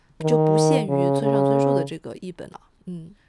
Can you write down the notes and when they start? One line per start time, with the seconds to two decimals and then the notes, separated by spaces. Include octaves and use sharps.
0.21 D#3
0.88 C#3
1.22 C#3